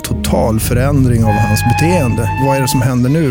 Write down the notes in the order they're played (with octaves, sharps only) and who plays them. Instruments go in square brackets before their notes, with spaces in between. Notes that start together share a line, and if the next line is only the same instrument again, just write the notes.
[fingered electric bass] D2 G#3
G1 G2 D#3
[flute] G#5
A5
[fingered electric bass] D3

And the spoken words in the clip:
total förändring av hans beteende. Vad är det som händer nu?